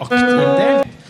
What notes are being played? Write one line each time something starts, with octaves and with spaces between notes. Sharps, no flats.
B3
B3
C#4